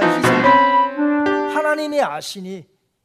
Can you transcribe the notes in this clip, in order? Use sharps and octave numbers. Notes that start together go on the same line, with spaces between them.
E3 F3 D#4
A#1 B2 F3 D4 C5
C4 C#4 B5
D4
G4